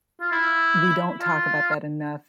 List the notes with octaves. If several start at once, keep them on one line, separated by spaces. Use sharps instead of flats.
F4
E4
F4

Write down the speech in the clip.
we don't talk about that enough.